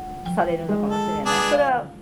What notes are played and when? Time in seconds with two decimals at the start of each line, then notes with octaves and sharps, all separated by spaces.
0.69 G#3
0.90 A4
1.25 B3 D4 G#4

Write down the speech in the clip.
うんされるのかもしれない。それは